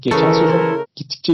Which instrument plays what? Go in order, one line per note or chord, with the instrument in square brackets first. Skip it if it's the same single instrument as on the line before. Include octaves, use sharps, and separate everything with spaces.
[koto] C#3 A3 [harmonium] E3 [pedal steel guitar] A4 E5 [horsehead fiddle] A#4
[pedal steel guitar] E4 A4 C5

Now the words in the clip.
geçen sezon gittikçe